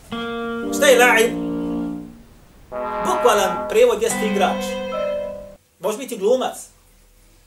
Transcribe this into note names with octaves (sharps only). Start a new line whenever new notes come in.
A#3
G2
A#1
B2 G#3
G3 B3 C5
D5 D#5 E6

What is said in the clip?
Šta je la'ib? Bukvalan prevod jeste igrač. Može biti glumac.